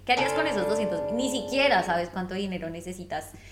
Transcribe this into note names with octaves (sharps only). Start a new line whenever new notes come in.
C#3 D4 F4 A4